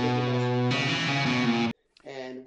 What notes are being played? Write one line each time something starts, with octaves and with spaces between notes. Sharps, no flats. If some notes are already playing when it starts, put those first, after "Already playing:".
Already playing: B2
C#3
E3
C#3
B2
A#2